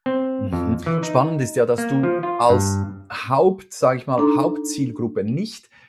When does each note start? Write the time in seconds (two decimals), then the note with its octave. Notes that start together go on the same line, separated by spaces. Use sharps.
0.06 C4
0.53 F2
0.86 E3
1.03 D#4
1.78 A#3
2.03 F3
2.23 F4
2.49 G2
4.18 D4 D#4 A4 A#5 C6